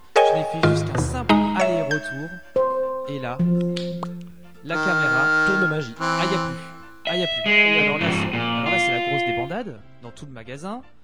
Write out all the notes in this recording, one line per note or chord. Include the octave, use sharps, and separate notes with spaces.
G#4 A#4 C#5 D#5 G5 G#5
G#2 D#3 F4
D#2 B2
G#3 D#4 A#5
C#5 E5
G6
C5
F3
D#3 F6
E3 C4
E5
G#3
G#2 F3
A#2
F4